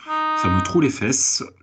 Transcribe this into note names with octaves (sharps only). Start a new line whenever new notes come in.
D#4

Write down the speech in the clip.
Ça me troue les fesses.